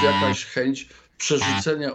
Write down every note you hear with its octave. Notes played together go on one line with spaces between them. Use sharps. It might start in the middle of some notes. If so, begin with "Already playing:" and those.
Already playing: G2
G2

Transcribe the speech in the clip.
jakaś chęć przerzucenia